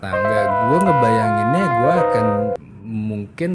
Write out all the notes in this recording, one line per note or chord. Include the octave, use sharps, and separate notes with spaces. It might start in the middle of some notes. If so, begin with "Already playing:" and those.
C5 D#5
E5
F5
B4
B4 F5
F4
F4 F5
F5
C5
D#4 B4